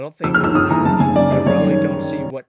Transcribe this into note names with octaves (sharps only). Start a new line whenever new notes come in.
F2 E6
F6
G1 E6
G1 D#6
E3 A#5
F#2 A5
F#2 G#5
C#3 D5
G3 D5
F#2 C#5
D#3